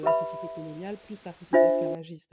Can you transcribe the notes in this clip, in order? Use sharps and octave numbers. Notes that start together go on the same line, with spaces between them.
G4 B4 E5 B5
D4 F4 C5 E5